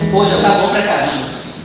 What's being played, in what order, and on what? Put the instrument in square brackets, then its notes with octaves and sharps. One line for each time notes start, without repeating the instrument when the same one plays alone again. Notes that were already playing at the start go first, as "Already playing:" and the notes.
Already playing: [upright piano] D#2 D#3 G#3 [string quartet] E3
[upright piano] G3 A#3 D#4 A#4